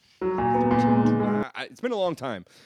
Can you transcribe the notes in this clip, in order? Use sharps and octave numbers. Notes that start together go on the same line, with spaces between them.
F#3
A#2
B3
A#2
G#3
D#3
G#3